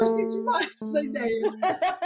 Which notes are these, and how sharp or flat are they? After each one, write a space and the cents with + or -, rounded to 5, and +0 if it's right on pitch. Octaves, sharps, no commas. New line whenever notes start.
A3 +45
A3 -20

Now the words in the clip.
gostei demais dessa ideia.